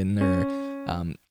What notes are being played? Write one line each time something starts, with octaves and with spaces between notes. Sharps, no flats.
C#4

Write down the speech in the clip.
And there, um,